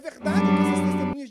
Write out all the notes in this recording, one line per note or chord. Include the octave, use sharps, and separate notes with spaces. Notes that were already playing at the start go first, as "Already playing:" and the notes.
F#2 G3 B3 D4